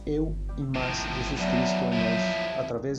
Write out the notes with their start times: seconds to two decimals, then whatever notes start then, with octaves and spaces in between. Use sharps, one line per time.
0.06 G1
0.75 G#1 A2 F3
1.37 E2 B2 F#3 B3 D5 E5
1.92 F3 E4 E5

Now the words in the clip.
eu e mais Jesus Cristo em nós, através